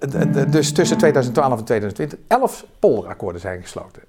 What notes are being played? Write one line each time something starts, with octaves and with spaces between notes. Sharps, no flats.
E2 D3 G#3
B2 G#3 A3